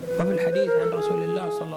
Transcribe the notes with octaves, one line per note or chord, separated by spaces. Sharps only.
C5
B4
C5
A#4
A4
G#4
G#4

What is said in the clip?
وفي الحديث عن رسول الله صلى